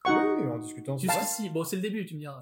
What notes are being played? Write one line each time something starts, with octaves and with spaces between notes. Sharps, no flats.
D#4 F#4 F#5 C#6
F5 A5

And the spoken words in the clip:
Oui, en discutant. Jusqu'ici, bon, c'est le début, tu me diras.